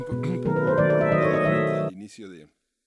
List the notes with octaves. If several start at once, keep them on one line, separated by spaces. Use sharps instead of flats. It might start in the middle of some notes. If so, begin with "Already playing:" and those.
Already playing: B4
B2 G#3
D#3 F#3 A3 A#4
B4
C5
D#3 F#3 A3 D5
D5
E5
D#3 F#3 A3 D#5
C#5
D#5
D#3 F#3 A3 E5